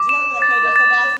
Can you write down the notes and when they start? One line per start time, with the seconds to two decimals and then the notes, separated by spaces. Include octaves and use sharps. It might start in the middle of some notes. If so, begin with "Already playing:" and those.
Already playing: D6
0.09 E7
0.42 A6
0.76 A6